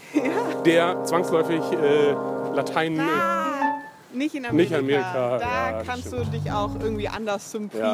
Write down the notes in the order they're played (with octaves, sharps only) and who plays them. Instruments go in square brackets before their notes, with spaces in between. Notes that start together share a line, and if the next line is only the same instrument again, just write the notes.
[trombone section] G#2 C3 F3 G#3 D4 A#4
[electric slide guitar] G2 C#5
C#4 D4
[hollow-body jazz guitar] A5
[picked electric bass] B2
F2
G2 D3
D#1 G2 A3 C#4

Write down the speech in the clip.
ja. Der zwangsläufig äh, Latein. Ah, nicht in Amerika. Nicht in Amerika, Da ja, kannst du stimmt. dich auch irgendwie anders zum Ja.